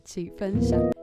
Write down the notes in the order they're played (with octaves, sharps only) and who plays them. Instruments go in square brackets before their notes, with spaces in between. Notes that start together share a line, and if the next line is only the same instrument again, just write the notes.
[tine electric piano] D2 A2 [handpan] E3 A#3 B3
[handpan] F4 D#5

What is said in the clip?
一一起分享